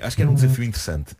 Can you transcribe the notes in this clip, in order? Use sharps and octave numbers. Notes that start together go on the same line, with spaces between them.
G#2
D3
B2
C#3
C3